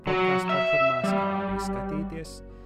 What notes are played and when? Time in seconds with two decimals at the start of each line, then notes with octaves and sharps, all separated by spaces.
0.07 F#3
0.49 E5
1.04 G3